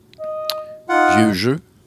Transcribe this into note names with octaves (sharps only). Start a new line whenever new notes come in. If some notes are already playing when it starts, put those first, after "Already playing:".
D#5
D#4 F4 F#5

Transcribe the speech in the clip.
vieux jeu,